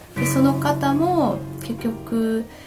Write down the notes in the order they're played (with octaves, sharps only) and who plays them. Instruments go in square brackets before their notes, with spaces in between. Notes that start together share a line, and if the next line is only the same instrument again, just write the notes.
[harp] F#1 B6 D7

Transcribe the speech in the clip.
でその方も結局、